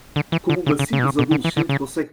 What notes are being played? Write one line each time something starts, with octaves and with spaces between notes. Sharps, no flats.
D3
E3
D3
C#3
C#3
C#3
B2
C#3
B2
D3
E3
D3
C#3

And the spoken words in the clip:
Como uma simples adolescente consegue